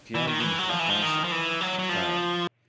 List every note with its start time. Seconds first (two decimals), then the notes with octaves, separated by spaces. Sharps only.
0.15 E3
0.27 D#3
0.40 E3
0.59 F#3
0.69 F3
0.79 E3
0.90 F3
1.02 D#3
1.24 F3
1.32 E3
1.61 F#3
1.79 F#3
1.89 F3